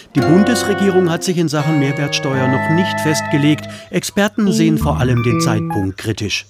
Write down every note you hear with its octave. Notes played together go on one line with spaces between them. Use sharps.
G2 C4 F4 F#4 F5
D#3 C#5
G#2 C#4 E5 A5
A3
D#2
A#2
D6
E3
G#5